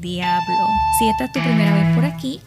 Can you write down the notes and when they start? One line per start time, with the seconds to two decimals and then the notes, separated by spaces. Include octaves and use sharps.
0.23 A5
1.37 E3